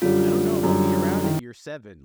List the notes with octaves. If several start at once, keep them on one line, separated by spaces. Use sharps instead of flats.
F#2 D3 G3 F4
F#2 D3 G3
D#3 E4